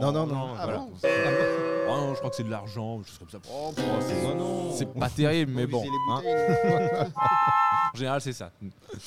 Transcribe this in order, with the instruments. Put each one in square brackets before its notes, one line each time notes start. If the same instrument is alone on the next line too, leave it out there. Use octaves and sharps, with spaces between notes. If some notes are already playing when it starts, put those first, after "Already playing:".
[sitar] C3 [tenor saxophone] E3 [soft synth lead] C#5
[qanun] C3 D#4 G#4 [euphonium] B3
[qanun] G3 G#4 [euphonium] F4
[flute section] B5
A#4 F5
G#5 A5 C6 E6